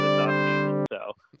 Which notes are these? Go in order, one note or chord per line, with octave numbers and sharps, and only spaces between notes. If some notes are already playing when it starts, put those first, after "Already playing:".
Already playing: D3 G3 C4 D5
C5